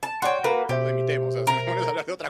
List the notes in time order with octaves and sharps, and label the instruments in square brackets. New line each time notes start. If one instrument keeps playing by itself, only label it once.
[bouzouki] A5
[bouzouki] F#4 G5 [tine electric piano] C#5 D5 C6
[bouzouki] A#3 F#4 B4 [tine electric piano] B5
[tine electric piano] B2 C5 E5 [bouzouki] G4
[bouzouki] A#4